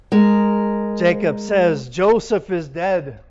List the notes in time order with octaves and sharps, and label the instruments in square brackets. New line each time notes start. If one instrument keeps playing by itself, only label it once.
[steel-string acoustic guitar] G#3 A#4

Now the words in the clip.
Jacob says, Joseph is dead.